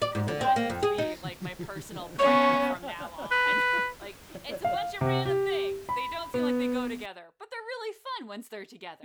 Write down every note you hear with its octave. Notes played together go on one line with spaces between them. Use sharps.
D5
G#2
D3
C4
A#3
F2
G#4
D#4
B3 C#4 C#5 C#6
B4
F5
C3
G4
B5
B3